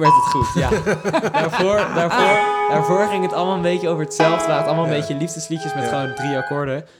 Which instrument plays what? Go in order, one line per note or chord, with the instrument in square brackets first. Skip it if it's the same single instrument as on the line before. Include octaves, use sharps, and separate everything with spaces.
[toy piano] A#5 B5 C#6
[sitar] B3 G#4
[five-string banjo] A3 E4 G#4
[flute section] G#4 [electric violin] G5
[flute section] F5 G#5 F#6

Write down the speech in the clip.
werd het goed, ja. daarvoor, daarvoor, daarvoor ging het allemaal een beetje over hetzelfde. Waren het allemaal een Ja. beetje liefdesliedjes met Ja. gewoon drie akkoorden.